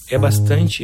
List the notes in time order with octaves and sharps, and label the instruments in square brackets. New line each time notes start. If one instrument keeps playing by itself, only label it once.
[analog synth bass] G#2